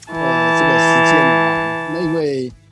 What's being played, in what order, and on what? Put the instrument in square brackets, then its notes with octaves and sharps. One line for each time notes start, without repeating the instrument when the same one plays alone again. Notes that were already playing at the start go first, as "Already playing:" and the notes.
[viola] E3 A5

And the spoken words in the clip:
呃这个时间了啊。那因为